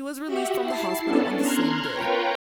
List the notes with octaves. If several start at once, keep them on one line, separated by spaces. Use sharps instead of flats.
F#4 G4 E5 F#5
E4 A5 C7
B3 C#4 D4 A4
A#5 C6 F6 F#6 G#6
F4 A#4 B4 C#5 G5 A#5